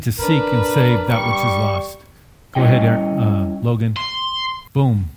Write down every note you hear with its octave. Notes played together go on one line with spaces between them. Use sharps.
D4 A#4 B4
G3 C#6
G3 C#4 E4 C#5 D#5 G5
C6